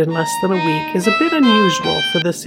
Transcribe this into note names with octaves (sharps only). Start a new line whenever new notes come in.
A#5
D#4
E5
C5
G5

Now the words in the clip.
in less than a week is a bit unusual for this